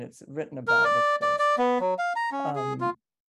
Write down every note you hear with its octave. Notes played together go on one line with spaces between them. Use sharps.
A#4
D5
D5
D5
B3
F#3
F5
A#5
C#4
G#4
F4